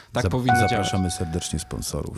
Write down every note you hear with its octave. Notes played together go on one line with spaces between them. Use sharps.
F#5